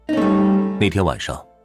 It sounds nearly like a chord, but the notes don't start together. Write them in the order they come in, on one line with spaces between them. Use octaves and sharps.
D#4 C#4 A3 G3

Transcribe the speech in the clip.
那天晚上。